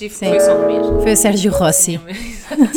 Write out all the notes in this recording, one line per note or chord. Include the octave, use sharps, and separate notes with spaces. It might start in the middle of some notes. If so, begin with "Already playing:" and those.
B2 A3 E4 G#4 D5
C#5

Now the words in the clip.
E sim. foi só um mês. Foi o Sérgio Rossi,